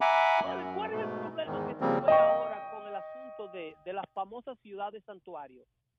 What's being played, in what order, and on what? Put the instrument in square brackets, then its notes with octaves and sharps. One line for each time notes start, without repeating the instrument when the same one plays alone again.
[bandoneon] E5 F#5 G#5 A#5 B5 D6
F#2
G#2 B2 A3
E2 G#2 D#3
C#3 F3 G3 A#3 C4
[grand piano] D#5 G5 C#6